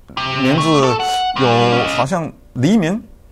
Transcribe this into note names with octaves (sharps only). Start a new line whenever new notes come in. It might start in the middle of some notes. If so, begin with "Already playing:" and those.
C3
A3
A4
F#5
G2
C#4 D#5